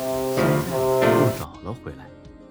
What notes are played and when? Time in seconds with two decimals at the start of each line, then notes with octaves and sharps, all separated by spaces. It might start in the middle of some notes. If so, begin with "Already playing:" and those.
Already playing: C3
0.37 D2 C#3 F3
0.69 C3
1.02 A#2 F3 A3 D4